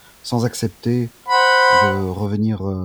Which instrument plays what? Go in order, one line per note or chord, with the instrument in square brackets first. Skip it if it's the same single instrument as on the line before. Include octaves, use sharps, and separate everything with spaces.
[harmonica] C5 F#5 B5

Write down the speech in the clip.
sans accepter de revenir,